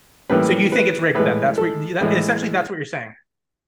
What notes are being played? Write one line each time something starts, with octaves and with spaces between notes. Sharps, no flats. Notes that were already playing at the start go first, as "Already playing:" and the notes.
A2 E3 G3 A#3 C#4 B4
B4
A2 E3 G#3 B4
A4
A2 E3 G#3